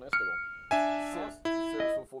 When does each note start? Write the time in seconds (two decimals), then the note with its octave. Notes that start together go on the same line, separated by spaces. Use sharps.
0.13 F6 C#7
0.71 D4 E5 G#5
1.45 E4
1.80 D#5